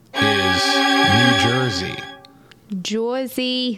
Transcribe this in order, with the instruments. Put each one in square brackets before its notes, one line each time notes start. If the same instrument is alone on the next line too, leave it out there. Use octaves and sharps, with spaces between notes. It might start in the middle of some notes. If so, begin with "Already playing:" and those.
[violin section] C#4 G4 G#6